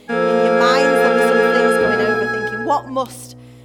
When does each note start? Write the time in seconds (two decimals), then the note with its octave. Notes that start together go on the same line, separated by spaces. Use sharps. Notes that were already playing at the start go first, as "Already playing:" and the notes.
0.09 F3 A#3 A4 G#5